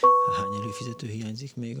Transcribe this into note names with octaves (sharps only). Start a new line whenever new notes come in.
B4 C#6